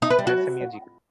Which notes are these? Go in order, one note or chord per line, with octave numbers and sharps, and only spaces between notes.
D#4
B4
G3
F#4